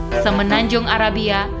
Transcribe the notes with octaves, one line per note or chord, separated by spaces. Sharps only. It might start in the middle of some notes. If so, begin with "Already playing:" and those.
A#2
B2
C#3